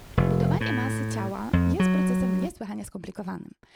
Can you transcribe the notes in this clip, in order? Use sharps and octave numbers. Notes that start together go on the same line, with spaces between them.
F1
A2
F2
F#3